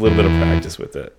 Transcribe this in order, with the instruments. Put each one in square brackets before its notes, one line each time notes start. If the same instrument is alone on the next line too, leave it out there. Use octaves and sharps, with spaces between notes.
[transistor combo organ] E2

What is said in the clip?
little bit of practice with it.